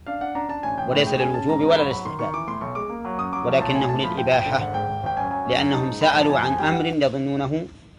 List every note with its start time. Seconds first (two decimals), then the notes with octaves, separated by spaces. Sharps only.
0.07 D4 F5
0.21 D4 F#5
0.35 D4 A#5
0.49 D4 A5
0.63 A1 G#5
0.78 A1 G5
0.92 A2
1.06 G#3 G5
1.20 C#4 G#5
1.34 C#4 A5
1.48 G#2 A#5
1.62 G#2 A#5
1.76 F#3 B5
1.91 F#3 B5
2.05 D#3 C6
2.19 D#3 C#6
2.34 E3 D6
2.47 A2 C6
2.61 B1 C#6
2.75 G#3 D6
2.89 A#3
3.05 F#3
3.18 F#2 D#6
3.33 F#3 D6
3.47 F3
3.60 B1 A5
3.75 A2 G#5
3.89 A2 A5
4.04 F3 B5
4.18 F3 G5
4.31 G#1 G5
4.46 D3
4.60 G#1 F#5
4.74 G#2 G5
4.88 G#1
5.03 G#1 G5
5.17 F#2 G#5
5.31 F#3 G#5
5.45 F#2
5.59 F#2
5.73 D#4 A5
5.88 G#2
6.01 D#4 B5
6.16 F3 A5
6.29 F2 G#5
6.44 F2 G#5
6.58 G3 G5
6.72 F#5